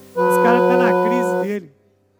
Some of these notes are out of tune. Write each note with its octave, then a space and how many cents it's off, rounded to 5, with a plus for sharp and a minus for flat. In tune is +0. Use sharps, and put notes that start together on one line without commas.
F#3 -35 B4 +0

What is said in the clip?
Esse cara está na crise dele.